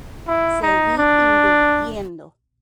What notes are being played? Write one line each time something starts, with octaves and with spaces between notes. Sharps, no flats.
E4
D#4
D4